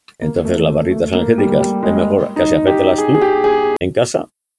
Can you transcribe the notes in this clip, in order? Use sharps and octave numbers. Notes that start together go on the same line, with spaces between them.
A#3
A3
A3
A#3
G3
G3
G#3
D#4
G4
G#4
G#4
G4
G#4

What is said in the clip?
Entonces las barritas energéticas es mejor casi hacértelas tú en casa